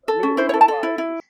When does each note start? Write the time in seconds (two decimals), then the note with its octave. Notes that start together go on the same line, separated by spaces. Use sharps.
0.08 A4
0.23 C#4
0.37 E4 C5
0.49 C#5
0.54 A4
0.61 A5
0.68 A4
0.83 E4
0.98 E4